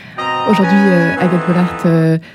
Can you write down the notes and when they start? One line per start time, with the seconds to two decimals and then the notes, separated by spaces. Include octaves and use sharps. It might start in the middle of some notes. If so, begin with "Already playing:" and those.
0.17 B2 C4 D#5 G5 A#5
0.62 C#4 B4 G#5
1.17 E3 F3 A3 B3 C4 D#4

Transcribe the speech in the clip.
Aujourd'hui, euh, Agathe Bollard, euh,